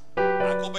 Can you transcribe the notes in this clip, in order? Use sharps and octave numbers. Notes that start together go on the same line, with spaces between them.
F#3 G4 B4
F#3 B4 D5